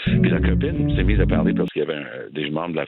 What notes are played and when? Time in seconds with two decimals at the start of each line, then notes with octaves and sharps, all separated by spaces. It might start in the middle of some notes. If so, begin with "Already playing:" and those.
0.06 B2 F3 F#3 A3
0.33 C#2 A#2 F3 C#4
0.64 E2 D3
0.88 D1 G#1 A#2
1.05 G#1 G2 C#3
1.28 F3 A3 C4 C#4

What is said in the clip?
Puis la copine s'est mise à parler parce qu'il y avait des membres de la